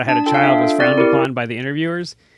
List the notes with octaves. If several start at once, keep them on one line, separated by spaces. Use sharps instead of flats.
D4 A5
F4 A4 G5
F5
D4 E5
F4 A4
C4 D5
E4 G4 A#4